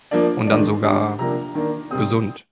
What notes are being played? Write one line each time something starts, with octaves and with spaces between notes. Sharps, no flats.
F3 A#3 D4
D#3 G#3 D4
D3 G3 D4
C3 F3 A#3 D4 A#5
D#3 A#3 D4
C3 G3 C4 D#6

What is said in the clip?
Und dann sogar gesund.